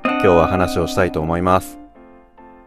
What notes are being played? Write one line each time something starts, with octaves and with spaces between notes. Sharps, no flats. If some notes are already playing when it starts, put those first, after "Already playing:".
C4 D4 D#5 F#5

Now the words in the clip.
今日は話をしたいと思います。